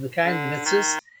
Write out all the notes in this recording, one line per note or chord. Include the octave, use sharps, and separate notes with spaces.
D3
D#3